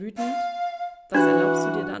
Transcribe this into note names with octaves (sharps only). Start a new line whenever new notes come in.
F5
E3 D4 F#4 B4 F#6